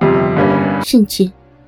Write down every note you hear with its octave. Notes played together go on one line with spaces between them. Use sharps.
G1 F2 C3 G3
G1 G2 G3 A#3 C#4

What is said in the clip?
甚至